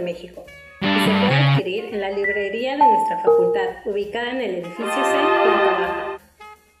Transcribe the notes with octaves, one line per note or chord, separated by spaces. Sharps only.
G2 D4
G2
C#3
B6
A5
A#4 G#5
F4 G4 D#5 A5